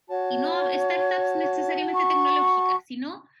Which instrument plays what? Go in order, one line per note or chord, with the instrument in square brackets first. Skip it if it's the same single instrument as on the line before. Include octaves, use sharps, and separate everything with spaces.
[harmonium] F#4 A5 [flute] C#5
[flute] C#6